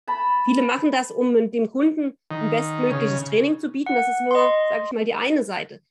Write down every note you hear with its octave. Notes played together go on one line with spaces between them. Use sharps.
A5 B5
D#3
C#3
F#5
D#5 C6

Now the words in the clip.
Viele machen das, um dem Kunden ein bestmögliches Training zu bieten. Das ist nur, sage ich mal, die eine Seite.